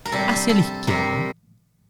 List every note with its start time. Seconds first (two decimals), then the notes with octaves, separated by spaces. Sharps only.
0.05 A#4
0.12 C3 G3 A4
0.49 A4
0.87 C3 G3 A#4